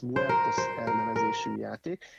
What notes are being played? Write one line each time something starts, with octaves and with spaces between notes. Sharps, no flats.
C5
A#4
C5
A#4
A#4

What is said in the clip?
Muertos elnevezésű játék.